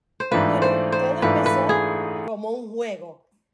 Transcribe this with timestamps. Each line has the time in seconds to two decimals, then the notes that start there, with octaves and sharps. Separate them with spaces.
0.20 C5
0.31 G#2 E3 A3 D4 F4 B4
0.62 C5
0.92 C5
1.22 G#2 E3 A3 D4 F4 B4
1.46 B4
1.69 G#4